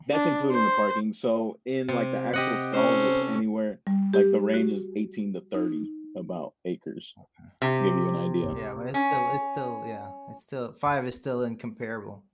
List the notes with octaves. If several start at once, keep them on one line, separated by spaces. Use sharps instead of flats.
D4
C5
C3
G4 D#5 F#5
C#4 A4 C5
G3
G4
F#4
D#4
C3
C#4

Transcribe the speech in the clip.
That's including the parking. So in like the actual stalls, it's anywhere like the range is 18 to 30 about acres to give you an idea. Yeah, but it's still, it's still, yeah, it's still five is still incomparable.